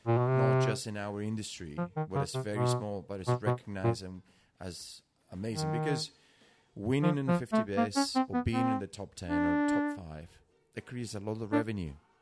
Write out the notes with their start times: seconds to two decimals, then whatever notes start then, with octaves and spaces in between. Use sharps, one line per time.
0.07 A#2
0.18 B2
0.28 C3
1.78 F3
1.96 D#3
2.15 C#3
2.34 C3
2.53 B2
3.28 B2
3.46 B2
3.84 A#2
5.53 D#3
7.02 F3
7.28 F3
7.52 A3
7.77 A#3
7.96 C#4
8.16 C4
8.34 B3
8.53 C4
9.28 D4
11.53 D4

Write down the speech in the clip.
not just in our industry, but it's very small, but it's recognized and as amazing. Because winning in the 50 best or being in the top 10 or top 5, it creates a lot of revenue